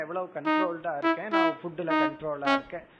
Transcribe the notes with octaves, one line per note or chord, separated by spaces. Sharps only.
D#4
E4
E4
D#4
C#4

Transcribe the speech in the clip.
எவ்வளவு கண்ட்ரோல்டா இருக்கேன். நான் ஃபுட்டுல கண்ட்ரோலா இருக்கேன்.